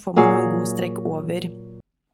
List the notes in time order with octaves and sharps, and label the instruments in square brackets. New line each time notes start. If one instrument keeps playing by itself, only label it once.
[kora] A#2 F#3 G#4 F5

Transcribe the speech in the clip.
får man jo en god strekk over